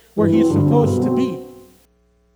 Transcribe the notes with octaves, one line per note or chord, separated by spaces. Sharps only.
G2 E3
F#3 C4
G2 D3
F#3 C4
G2 B2
F#3 C4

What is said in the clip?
where he's supposed to be.